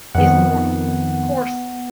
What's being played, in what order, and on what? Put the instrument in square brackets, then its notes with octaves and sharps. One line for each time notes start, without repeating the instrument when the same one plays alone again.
[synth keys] F2 D#3 [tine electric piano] B3 F#5